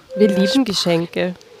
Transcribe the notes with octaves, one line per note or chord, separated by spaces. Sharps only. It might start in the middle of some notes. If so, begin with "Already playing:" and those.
C5